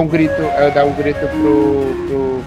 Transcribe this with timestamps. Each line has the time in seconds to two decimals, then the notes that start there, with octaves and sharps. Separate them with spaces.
0.10 D#5
0.23 C#5
0.42 F5
0.59 F#5
0.77 F5
0.95 D#5
1.14 C#5
1.31 D#4
1.81 F#4
1.86 F4